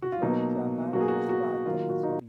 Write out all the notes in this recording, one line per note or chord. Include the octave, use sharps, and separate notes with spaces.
F#4
F4
B2 F#3 A#3 D#4
B2 F#3 A#3 F#4
G#4
F#4
F#4
D#3 F#3 A#3 F4
F4
F#4
D#4